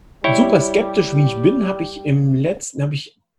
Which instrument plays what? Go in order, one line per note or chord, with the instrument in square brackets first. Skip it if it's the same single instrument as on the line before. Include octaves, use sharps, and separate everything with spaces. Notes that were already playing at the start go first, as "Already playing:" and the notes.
[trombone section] G3 G4 [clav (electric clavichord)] E4 C#5 G5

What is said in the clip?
super skeptisch, wie ich bin, habe ich im letzten, habe ich